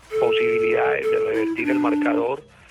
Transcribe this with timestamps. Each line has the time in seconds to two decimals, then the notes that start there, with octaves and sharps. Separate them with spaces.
0.11 A4
1.03 A4
1.34 E4
1.57 E4
1.64 D4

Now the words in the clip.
posibilidades de revertir el marcador